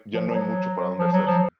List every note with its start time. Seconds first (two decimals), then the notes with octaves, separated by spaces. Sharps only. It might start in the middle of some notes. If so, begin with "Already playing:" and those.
0.13 F3
0.29 F3
0.34 F#3
0.99 F3
1.13 F#3
1.27 F3